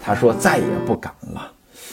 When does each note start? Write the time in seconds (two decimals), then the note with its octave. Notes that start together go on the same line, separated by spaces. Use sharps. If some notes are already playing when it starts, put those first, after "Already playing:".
0.06 B2 D#3
0.26 G3
0.46 B2 F3
0.67 G3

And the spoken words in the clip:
他说再也不敢了，